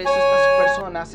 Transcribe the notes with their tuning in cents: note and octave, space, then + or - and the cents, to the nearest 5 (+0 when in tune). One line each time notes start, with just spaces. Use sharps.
C#5 +0 G#5 +0